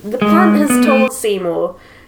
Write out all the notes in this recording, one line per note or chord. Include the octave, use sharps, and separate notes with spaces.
G#3
B3
A3